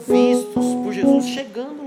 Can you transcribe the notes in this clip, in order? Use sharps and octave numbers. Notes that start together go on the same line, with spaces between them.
B3 G#4
B3
B3 C#4